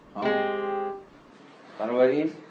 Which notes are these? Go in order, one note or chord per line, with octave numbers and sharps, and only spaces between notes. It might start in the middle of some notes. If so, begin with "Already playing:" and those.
G#3 C4 G4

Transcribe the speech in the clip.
بنابراین